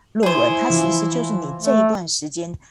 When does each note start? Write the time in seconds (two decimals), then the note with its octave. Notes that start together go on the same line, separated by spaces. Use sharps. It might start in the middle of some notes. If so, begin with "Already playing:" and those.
0.23 E4 G#4 C5
0.70 E3 F3
1.61 A3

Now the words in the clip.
论文它其实就是你这一段时间